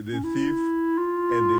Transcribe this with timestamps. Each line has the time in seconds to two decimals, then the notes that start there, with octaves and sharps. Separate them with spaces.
0.13 C#4
0.24 E4
0.98 F4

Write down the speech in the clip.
the thief and the